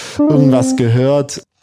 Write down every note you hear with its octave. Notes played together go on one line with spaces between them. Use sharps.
D4
D#4
C4